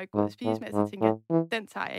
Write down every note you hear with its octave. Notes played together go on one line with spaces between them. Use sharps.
G#2
A2
G#2
A2
E3